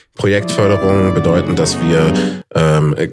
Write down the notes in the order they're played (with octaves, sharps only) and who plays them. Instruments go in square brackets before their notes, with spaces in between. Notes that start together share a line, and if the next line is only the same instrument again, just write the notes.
[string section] F3 [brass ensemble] E4 D5
[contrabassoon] D#1 [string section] C2
[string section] F#2 C#3 F#4
[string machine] F#3 B3 G#4 [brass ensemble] A3 D#4
[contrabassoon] G2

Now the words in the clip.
Projektförderung bedeuten, dass wir ähm,